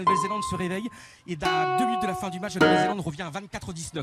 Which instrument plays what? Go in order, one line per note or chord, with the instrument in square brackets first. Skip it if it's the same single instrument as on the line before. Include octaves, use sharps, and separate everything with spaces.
[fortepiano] C6
[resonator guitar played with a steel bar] F#4
[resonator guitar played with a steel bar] F#3 [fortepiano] D#4 A#4 F6